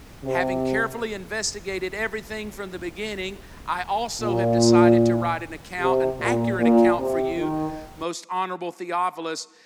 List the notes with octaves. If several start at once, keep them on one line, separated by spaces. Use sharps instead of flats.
C3
A#2
C3
A#2
A#2
C3
D#3